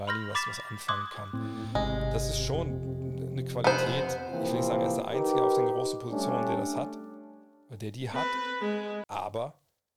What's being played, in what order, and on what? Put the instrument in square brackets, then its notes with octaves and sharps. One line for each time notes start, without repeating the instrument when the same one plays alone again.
[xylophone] B5 C6 F6 G6 A#6
B5 D6 A6 B6 E7
C6 D6 D#6 F#6 G#6
[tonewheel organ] A2 [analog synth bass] C4
[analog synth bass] G#1 [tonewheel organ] C3 [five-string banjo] G#3
[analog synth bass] F2
[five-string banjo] B3 C5
[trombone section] C3 E3 F3 A#3 C4
D#4 G4 A#4 B4
G3 A3 C#4 D4
[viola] C4 B4
G#3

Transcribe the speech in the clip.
Dreilinie was, was anfangen kann das ist schon eine Qualität. Ich will nicht sagen, er ist der Einzige auf den großen Positionen, der das hat, der die hat, aber